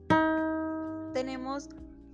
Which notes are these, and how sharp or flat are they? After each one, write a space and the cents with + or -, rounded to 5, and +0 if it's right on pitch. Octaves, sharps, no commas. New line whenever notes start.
D#4 +35